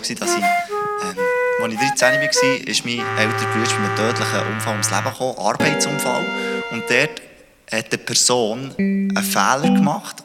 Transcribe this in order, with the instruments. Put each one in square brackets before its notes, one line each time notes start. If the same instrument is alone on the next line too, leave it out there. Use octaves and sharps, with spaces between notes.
[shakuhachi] F4
F5
G#4
B4
G#5
D#5
B4
[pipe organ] A2 [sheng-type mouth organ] G4
[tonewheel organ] G3 B3 [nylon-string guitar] C#4 [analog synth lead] A#4 [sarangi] F5
[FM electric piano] G3
[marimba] G3 [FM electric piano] B3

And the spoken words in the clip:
so, dass ich, ähm, als ich 13 war, ist mein älterer Bruder bei einem tödlichen Unfall ums Leben gekommen, Arbeitsunfall. Und dort hat eine Person einen Fehler gemacht